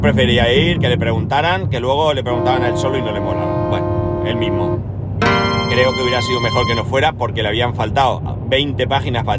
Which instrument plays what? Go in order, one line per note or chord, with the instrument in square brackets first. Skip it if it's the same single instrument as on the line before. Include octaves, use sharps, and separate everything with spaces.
[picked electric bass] F2 C3 G#3 A3
A#1 D3 F#3
F#2 A2 D3 F3
[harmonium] F3 D#4 F4
[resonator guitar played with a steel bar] F2 G3 [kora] A#3 [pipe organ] C6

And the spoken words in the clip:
prefería ir, que le preguntaran, que luego le preguntaban a él solo y no le molaba. Bueno, él mismo creo que hubiera sido mejor que no fuera porque le habían faltado 20 páginas para